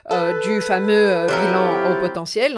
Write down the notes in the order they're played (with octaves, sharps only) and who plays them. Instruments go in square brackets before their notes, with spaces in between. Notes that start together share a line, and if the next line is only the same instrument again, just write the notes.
[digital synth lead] A4 [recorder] B4
[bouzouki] F#3 E4 A#4 [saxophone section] C4 F4 G4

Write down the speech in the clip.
du fameux bilan au potentiel,